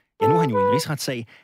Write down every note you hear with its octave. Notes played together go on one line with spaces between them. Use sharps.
A4
B4